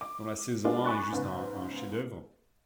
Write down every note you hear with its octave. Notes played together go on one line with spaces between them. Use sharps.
D6
G#3 A#3 B3 D4 F4 F#4
G#5 B5 C#6 D6 F#6 A6
G#2 C#3 B3